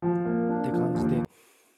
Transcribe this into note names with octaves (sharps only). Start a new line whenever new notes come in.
F3
A#3
D4
F3
D#2